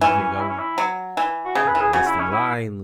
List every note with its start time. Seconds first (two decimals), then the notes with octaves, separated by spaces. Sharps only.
0.01 E3 C#4
0.40 E4
0.49 C#4
0.58 E4
0.78 F#3
1.17 E3
1.45 F#4
1.55 C#3 G#4
1.68 B4
1.75 E3
1.81 G#4
1.93 C#3 F#4
2.06 E4
2.19 C#4
2.32 E4